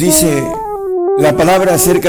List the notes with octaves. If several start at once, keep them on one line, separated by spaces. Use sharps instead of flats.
D#4
E4
A4
G#4
G4
F#4
F4
G4
F#4
F#4
G4
G4
F#4
G4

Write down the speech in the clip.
dice la palabra acerca